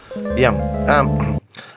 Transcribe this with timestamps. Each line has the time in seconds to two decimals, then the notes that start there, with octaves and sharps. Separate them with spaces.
0.11 C5
0.16 G#3 B4
0.25 D5
0.30 D2 C5
0.45 D3 G#5
0.60 D2 F5
0.74 G#3 E5
0.89 D2 A5
1.03 D3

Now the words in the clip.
Jā. Um,